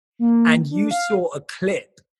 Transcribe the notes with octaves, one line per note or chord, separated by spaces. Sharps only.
A#3
D4
F5